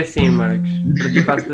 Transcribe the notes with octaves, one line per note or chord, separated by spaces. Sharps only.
F3